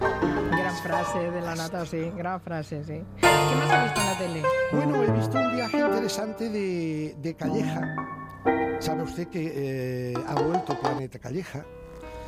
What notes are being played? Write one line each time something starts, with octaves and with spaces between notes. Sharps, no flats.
G4 A4 D#5 A#5 C6 G6
G2 D3 F3
D4 G#4
G#5 B5 C#6 A6
D5 G#5 A#5 C#6
D3 D#3 D#4 F4 F5 A5
F#5 G#5
F4 A#5
C5
D3
G#4
A2
E5
D7
D4
G3
G#1 D#3
A6
C#6
F2 E4 A#4 G5 A#6 B6
E4
F4 A4 A#4
F#5
F4
D3 D4